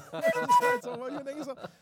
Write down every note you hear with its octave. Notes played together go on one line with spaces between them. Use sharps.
E5
B4
B5
B4